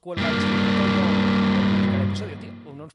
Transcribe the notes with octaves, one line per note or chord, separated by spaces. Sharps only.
G2 A#3